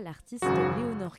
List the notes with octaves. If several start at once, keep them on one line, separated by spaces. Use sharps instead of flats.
G#1 F#2 C#3 F#3 F#4